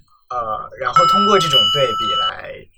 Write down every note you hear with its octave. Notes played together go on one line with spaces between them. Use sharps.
E6
F#7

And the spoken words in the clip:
呃，然后通过这种对比来